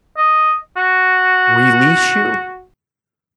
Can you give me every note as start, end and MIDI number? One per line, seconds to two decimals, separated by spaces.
0.17 0.55 75
0.77 2.63 66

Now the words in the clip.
release you